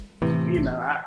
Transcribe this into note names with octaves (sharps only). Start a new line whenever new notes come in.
A2 C3 E3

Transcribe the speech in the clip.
you know I,